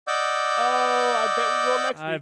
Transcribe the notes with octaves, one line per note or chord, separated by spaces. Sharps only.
D5 D#5 F#5 D6 E6 G6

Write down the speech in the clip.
Oh, I bet we will next I week.